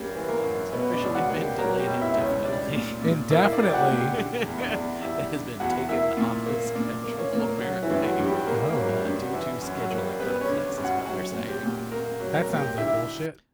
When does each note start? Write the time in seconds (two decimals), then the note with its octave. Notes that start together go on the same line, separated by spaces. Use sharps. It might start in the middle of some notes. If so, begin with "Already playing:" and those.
Already playing: F#2 G3 A#3 G4
0.15 E3
0.29 A#3 A#4
0.44 F#2
0.72 B2 B3 B4
0.93 D4 D5
1.01 C#2
1.15 F#4 F#5
1.29 A#3
1.36 G4 G5
1.58 F#3 A#4 A#5
1.80 G4 G5
1.87 B2
2.01 E4 E5
2.15 C#2
2.22 C#4 C#5
2.44 G3 D4 D5
2.73 A#2
3.02 A#2
3.30 A#3 E4 E5
3.52 D4 D5
3.59 G3
3.68 G5
3.73 F#4 F#5
3.89 A#2
3.95 G4 G5
4.17 D3
4.45 E2
4.60 D4 D5
4.74 E2
5.02 G3 E4 E5
5.32 D3
5.60 E2 F#4 F#5
5.89 A#3 E4 E5
6.17 A#2
6.46 A#3
6.75 A#2 D4 D5
7.04 A#3
7.18 C#4 C#5
7.33 A#2
7.39 A#3 A#4
7.61 F#3 F#4
7.83 E3 E4
7.90 G2
8.04 F#3 F#4
8.19 G2
8.26 G3 G4
8.47 A#3 A#4
8.69 A#3 A#4
8.76 F#3
8.91 G3 G4
9.05 G2
9.22 F#4
9.33 D3 E3 E4
9.61 F#2
9.77 F#3 F#4
9.91 A#3
9.98 G3 G4
10.19 G3 B3 B4
10.41 C#4 C#5
10.48 D3
10.77 F#2
10.84 F#4 F#5
11.05 F#3 F#4 F#5
11.35 A#2
11.48 G4 G5
11.63 A#2
11.91 A#3 A#4 A#5
12.20 F#3
12.34 A#4 A#5
12.49 A#2
12.56 G4 G5
12.77 D3 E4 E5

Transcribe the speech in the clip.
has officially been delayed indefinitely. Indefinitely. it has been taken off the schedule apparently oh, uh, due to scheduling conflicts, is what they're saying. That sounds like bullshit.